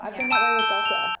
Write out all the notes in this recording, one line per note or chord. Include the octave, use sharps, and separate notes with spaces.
D7
A5 E6 G6 E7
G7
F7